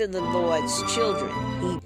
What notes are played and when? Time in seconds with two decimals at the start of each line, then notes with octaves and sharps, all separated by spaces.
0.17 A2 G3 B3 D4 B5
0.45 B5
0.74 G2 D3 G3 D4 D6
1.31 B1 B2 A3 C4 B5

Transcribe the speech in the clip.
are the Lord's children. He